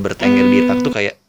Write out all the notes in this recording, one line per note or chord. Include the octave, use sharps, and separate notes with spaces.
B3